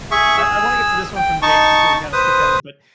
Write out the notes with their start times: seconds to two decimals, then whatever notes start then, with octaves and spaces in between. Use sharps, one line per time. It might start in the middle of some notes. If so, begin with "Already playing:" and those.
0.11 G#4 E5 C#6
0.38 G#4 E6
1.16 G5
1.42 D#4 A5 C#6
2.13 B4 C5 D#6